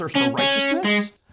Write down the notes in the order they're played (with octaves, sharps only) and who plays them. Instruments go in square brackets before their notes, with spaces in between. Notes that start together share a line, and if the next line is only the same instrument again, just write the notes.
[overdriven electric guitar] C#4
C#4
G#3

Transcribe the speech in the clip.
thirst for righteousness,